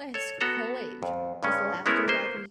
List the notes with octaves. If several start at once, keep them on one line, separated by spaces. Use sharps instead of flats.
A4 C#5
B3 F#4 A4 A#5
F2
G2 C#3 G#3 C#4
G#3 A3 B3 C#4 E4 A#4
A#3 B4 C5